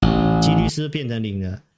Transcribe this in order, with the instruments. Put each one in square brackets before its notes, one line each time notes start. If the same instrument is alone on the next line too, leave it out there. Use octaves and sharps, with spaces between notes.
[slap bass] A1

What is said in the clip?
几率是不是变成零了？